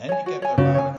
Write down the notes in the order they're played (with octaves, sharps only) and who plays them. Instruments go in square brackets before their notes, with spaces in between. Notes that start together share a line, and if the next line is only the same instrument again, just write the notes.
[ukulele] C#5 G#5
F#4
C#5 G#5
[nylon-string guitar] C#3 [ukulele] F#4
[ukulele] C#5 G#5